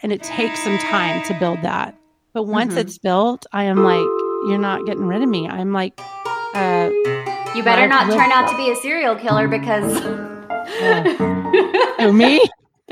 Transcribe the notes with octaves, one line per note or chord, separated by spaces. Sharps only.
D#4 E4
F4 G4 A4 C6 D#6 E6
G4
A#4
G#4
C3
G4
A4
B3
B4
D#5
C#3
A1
G#3
F5
D#5
F#2
A#5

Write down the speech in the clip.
And it takes some time to build that. But once mm-hmm. it's built, I am like, you're not getting rid of me. I'm like, uh, you better not turn out to be a serial killer because. uh, who, me?